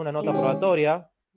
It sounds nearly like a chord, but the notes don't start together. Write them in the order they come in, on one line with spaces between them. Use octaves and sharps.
G#3 D#3 F#4 G4 C#4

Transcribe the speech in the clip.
Una nota probatoria,